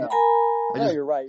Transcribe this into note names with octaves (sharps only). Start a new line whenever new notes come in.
A#4 G#5 A#5 B5